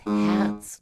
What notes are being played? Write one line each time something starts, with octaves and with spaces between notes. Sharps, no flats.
G#2